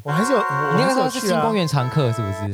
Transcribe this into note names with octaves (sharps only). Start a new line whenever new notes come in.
F#4 A#4 C5 C#5
C5
E4 A4 E5